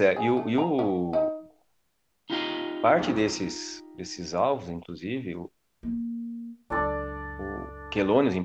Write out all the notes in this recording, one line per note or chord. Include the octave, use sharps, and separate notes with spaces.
G#4
A3
A#5
C#4
D#4
D#4 F4 G4 C5 D#5 F5
A#3
C#2 F#2 D4 A4 D5